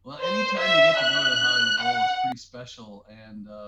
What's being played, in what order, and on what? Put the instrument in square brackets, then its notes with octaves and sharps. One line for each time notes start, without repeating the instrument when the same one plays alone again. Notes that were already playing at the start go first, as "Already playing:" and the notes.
[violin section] C5
E5
F#6
F#5